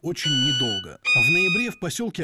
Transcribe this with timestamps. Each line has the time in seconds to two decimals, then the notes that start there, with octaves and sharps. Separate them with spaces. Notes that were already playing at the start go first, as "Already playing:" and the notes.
0.23 F#6
1.05 D#6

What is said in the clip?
очень недолго. В ноябре в поселке